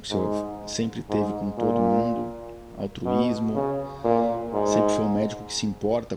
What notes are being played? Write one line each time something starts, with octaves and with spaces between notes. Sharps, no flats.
G#2
G#2
A#2
B2
C#3
A#2
G#2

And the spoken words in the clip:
que o senhor sempre teve com todo mundo, altruísmo, sempre foi um médico que se importa